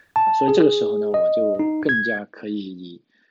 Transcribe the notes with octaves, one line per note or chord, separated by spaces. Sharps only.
A5
G#4
D#5
D#4
G#6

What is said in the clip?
啊，所以这个时候呢，我就更加可以以